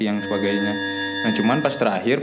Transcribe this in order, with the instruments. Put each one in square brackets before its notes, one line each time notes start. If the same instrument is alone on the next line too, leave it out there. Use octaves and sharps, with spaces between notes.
[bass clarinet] G2 [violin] A#5 A6 [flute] G#6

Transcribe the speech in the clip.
yang sebagainya. Nah cuman pas terakhir